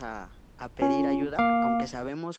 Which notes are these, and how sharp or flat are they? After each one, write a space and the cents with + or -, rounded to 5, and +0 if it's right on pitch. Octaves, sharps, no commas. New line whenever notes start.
C#4 +0 F4 +0
A#3 +0 F5 +0 D6 +0